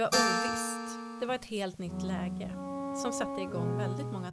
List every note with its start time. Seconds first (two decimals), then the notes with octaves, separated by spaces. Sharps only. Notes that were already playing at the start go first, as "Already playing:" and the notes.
0.12 A#3 A4 F5 G5 D6
1.85 E2 F#3
2.53 C#4
3.52 B2 G#3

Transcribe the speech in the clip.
var ovisst, det var ett helt nytt läge som satte igång väldigt många